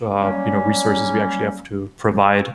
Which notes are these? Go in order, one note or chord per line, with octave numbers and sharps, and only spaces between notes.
F#3 G3 A#3 C#4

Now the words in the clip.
uh, you know resources we actually have to provide